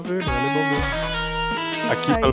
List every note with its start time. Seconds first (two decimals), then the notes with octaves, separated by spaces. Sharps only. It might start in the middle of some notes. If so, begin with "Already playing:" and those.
0.22 D#4
0.28 C#4
0.72 B3
0.83 C#4
0.92 D#4
1.03 B4
1.14 A#4
1.57 E4
1.73 D#4
1.89 B3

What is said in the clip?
vendo, é alemão mesmo. Tem Aqui, pelo